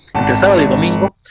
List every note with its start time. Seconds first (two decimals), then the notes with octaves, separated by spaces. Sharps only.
0.15 G#1 F#5 A5
0.57 G#1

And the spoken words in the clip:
entre sábado y domingo